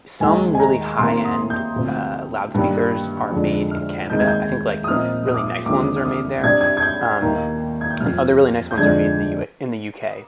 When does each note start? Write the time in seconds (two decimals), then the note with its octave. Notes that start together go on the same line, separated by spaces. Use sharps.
0.20 D#2 D#3 G#3 D#4 G#5
0.55 G#5
0.60 A#5
0.98 C3 D#3 A#3 C6
1.25 D#6
1.50 G6
1.76 D2 C3 F3 C4
2.54 G2 D#3 G3 A#3
3.32 F2 D3 G#3 D4
3.71 F6
4.10 D#2 D#3 G#3 C4 D#4 G6
4.19 G#6
4.28 G6
4.84 D#6
4.88 A#2 F3 C4 D#4 F6
5.27 D#6
5.35 D6
5.43 D#6
5.66 D#2 D3 F3 G#3 C4 D6
5.96 F6
6.05 D#6
6.44 C3 G3 D4 G#6
6.61 G#6
6.77 G#6
6.82 G6
7.22 D#2 D#3 A#3 D#4
7.81 G#6
7.91 G6
8.00 F2 C3 G3 F6
8.71 G6
8.78 F2 D3 G#3 D4 G#6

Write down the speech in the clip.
some really high-end uh, loudspeakers are made in Canada. I think like really nice ones are made there, um, and other really nice ones are made in the U- in the UK.